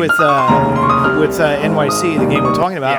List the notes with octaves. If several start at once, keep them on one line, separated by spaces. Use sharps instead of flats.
F6
D#6
C#6
C6
F1 D#2 C#3 A#5
C6
C#6
D#6
C2 C3 G3 F6
G#1 G#2 D#3 G#3
D#6
F1 D#2 D#3 G3
D#6
C#6